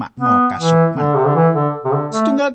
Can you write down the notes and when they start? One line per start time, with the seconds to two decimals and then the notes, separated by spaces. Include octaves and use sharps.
0.19 B3
0.58 E3
0.97 D3
1.15 C3
1.25 D3
1.35 E3
1.55 D3
1.85 C3
1.92 D3
2.12 A3